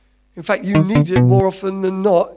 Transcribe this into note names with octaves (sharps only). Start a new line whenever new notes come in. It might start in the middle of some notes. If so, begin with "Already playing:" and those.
D#3
D3
B2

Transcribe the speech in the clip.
In fact, you need it more often than not.